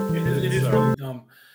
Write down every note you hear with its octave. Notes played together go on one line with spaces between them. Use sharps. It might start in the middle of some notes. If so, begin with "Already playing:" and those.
Already playing: G3 A4 C5
E3
C3
C3
C3
A3 A4 C5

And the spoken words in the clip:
It is. It is so, really dumb.